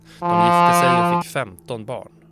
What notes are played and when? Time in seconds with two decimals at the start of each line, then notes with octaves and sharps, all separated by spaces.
0.23 F3